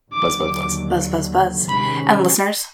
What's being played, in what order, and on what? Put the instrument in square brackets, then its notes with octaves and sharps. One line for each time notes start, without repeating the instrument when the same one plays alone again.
[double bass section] D#2 D3 F#3 [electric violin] D6
[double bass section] C3 D#3 G#3 C#4 [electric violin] B5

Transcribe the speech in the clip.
Buzz, buzz, buzz. Buzz, buzz, buzz. And listeners,